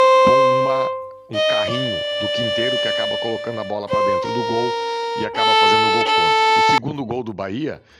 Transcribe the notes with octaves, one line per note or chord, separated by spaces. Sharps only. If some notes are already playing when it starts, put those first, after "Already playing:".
Already playing: C5
D#5
D5
C5
A#4
A4
A4